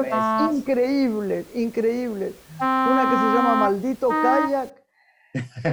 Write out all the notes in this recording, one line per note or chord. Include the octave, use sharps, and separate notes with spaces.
A3
C4
D#4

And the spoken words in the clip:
me decís. Increíbles, increíbles. Una que se llama Maldito Kayak.